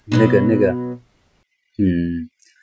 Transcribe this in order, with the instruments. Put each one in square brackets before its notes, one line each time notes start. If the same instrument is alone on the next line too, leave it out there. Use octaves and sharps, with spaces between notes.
[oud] B2 F#3 B3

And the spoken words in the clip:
那个那个，嗯，